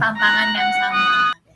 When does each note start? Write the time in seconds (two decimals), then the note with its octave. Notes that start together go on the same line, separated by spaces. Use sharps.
0.17 A#5 F#6
0.57 F#5
0.93 D#6 F#6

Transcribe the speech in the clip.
tantangan yang sama